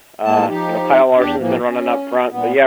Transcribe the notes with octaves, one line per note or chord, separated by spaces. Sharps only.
A2 G#3 A#3 A5
F3 D#4 G4
E2 D4 G4
A2 E3 F3 A#3
C#4
A#2 B3